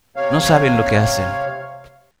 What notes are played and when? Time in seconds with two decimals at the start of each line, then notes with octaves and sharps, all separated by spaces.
0.16 C3 C#5 F5